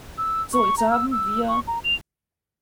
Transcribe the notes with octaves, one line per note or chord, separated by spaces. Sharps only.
E6
C#6
A#5
E6
E6
C#6
A#5
F7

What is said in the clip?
So, jetzt haben wir